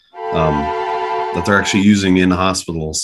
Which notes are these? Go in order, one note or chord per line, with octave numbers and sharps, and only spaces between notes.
F#4 A4 F5 G5 A5 B5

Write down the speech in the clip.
um, that they're actually using in hospitals.